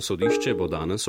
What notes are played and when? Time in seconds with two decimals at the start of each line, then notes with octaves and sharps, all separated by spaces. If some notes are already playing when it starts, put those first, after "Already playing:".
0.22 A#4
0.26 D4
0.30 G#4